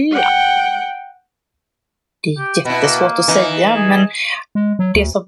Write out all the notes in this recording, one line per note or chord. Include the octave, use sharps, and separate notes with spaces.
F#5 G5
G4
B2 E4 B4
A#3
E3 D#4
G#4
G#3
F#3
D2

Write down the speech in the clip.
igen? Det är jättesvårt att säga, men det som